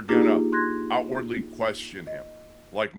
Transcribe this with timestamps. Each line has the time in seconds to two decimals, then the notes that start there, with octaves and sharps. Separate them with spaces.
0.09 A#3 D4 D#4 F4 G4 G#4
0.52 C6 F#6 G#6 A#6
2.07 D#5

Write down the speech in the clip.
gonna outwardly question him like